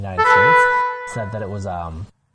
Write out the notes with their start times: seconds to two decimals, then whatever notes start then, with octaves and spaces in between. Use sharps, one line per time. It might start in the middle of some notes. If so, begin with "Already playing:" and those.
0.18 A4
0.25 B4